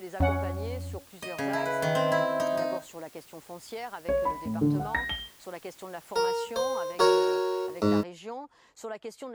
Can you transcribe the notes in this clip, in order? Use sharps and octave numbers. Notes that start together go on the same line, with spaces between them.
F2 C#4 F#5
D#5
C#3
E4
B4
D#3
C4
E4
D#4
D#4
C#5
B5
A2
D3
F#5
A#6
G7
A#4
C5
F#4 A#4 C#5
G#2